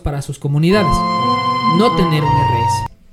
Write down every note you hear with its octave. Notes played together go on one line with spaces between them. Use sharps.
A2 F3 C6
C3 B3
E3
B1 G2 A#5